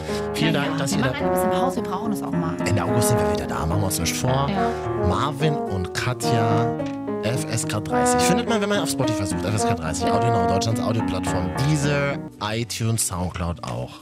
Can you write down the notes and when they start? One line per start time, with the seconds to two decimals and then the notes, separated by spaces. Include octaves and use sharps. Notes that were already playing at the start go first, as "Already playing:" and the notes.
Already playing: D#2
0.08 G#3
0.37 C#3
0.65 C#4
0.92 D#2
1.21 F2 F#3
1.49 F2
1.77 G#3
2.05 C#3
2.33 F2
2.60 F2
2.88 G#3 B3
3.16 D#2
3.44 G#3
3.73 D#3
4.00 B3
4.28 D#2
4.56 A#3 F#4
4.84 A#2
4.98 G#3
5.12 C#4
5.40 G#3 A#3
5.67 F#4
5.95 A#2
6.23 D#3 A#3
6.51 D#3
6.79 C#4
7.08 G#3
7.35 D#3
7.63 D#3
7.92 B3 D#4
8.19 F2
8.47 G#3
8.75 C#3
9.03 D#4
9.31 F2
9.58 A#3 B3
9.87 F#2
10.01 A#3
10.15 F#3
10.42 C#3
10.71 B3
10.99 F#2
11.27 D#2
11.55 D#2
11.83 F#3
12.11 D#3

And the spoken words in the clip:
Vielen Dank, dass wir ihr machen da, ein bisschen Pause, wir brauchen das auch mal. Ende August sind wir wieder da. Machen wir uns nicht vor. Ja. Marvin und Katja FSK 30. Findet man, wenn man auf Spotify sucht, FSK 30, Audio Now, Deutschlands Audioplattform. Diese iTunes, Soundcloud auch.